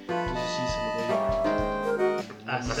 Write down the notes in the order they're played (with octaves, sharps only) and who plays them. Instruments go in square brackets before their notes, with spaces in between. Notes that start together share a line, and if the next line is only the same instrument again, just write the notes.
[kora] F3 A3 [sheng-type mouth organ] F4 B4 B5
[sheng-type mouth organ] D#5 A5 B5
[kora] G3 A#3 C#4 [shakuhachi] E5
[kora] D#3 G#3 [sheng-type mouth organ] C5 G5
[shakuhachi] A#4
[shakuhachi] F#4 [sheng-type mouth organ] A#4 D#5 F#5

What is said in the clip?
Entonces sí se lo doy a... A A Sandman.